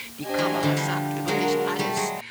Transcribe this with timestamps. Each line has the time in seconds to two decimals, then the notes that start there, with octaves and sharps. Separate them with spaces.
0.24 D4 G4 C5 D#5 G#5
0.38 E3 F#3
0.63 D3 E3
0.77 F3 G3
1.28 F#3 G#3 D4 F#4 A#4
1.79 G3 A3
1.96 F#3 G#3